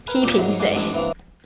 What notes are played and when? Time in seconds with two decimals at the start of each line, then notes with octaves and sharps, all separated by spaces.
0.08 A#4 B4 G#5
0.23 A#2 G4 C5 G#5
0.38 G#2 F#3 G#3
0.60 G2 G#3 F#4 D5 G#5
0.76 A1 C4 D4 D#5 G#5
0.94 E3 A#3 C4